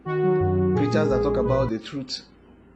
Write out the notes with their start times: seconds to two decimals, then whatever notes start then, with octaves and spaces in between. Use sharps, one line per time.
0.05 D#3 F#4
0.23 F#3
0.40 F#2
0.57 F#2
0.75 A#2 G#4
0.93 G#3
1.10 A#1
1.27 A#1
1.44 B2 B4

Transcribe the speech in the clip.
preachers that talk about the truth